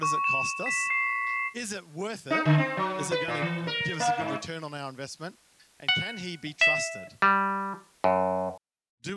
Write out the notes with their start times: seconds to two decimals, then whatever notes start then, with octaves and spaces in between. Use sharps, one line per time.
0.03 C#6
0.24 E7
0.66 B6
0.90 C7
2.30 D#4
2.45 D3
2.58 C4
2.77 F#3
3.12 B4
3.28 A#2
3.42 E3
3.67 A#4
4.00 A#3
4.20 G#2
5.89 F#5
6.61 E5
7.22 G3
8.04 F#2